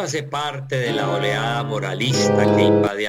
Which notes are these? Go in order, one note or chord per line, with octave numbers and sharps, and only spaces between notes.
C#3 D4 F4
G#2 G4 B4
E4 B4